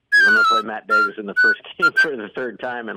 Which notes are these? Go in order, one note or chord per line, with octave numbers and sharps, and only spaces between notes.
G#6
G6
F#6
F6
E6
F6
F#6
F6
G6